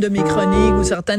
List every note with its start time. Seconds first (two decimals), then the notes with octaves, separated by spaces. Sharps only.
0.18 D#3 D4 A#4
0.54 C2 F#4